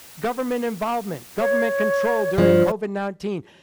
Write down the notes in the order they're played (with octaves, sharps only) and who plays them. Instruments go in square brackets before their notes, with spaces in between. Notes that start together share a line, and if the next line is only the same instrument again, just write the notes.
[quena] C#5
[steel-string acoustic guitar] G2 F3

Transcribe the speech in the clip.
government involvement, government control during COVID 19,